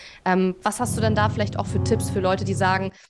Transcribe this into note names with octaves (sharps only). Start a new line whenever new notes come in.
G1 E2 G#2 C3 F3
A#1 F#2 C3 F#3 C#4
G#1 C#3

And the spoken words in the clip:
Ähm, was hast du denn da vielleicht auch für Tipps für Leute, die sagen,